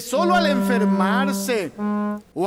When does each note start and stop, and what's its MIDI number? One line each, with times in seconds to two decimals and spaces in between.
0.16 1.65 55
1.78 2.14 56